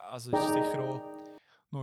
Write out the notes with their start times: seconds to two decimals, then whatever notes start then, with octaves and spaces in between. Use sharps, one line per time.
0.33 D#4 G#4 D5 G5 A#5